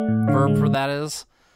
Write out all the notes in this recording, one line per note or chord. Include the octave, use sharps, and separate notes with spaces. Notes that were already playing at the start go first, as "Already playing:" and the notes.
Already playing: A3 D5 F#5
A2
D3 C#5 F5
G#3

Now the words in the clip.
verb for that is.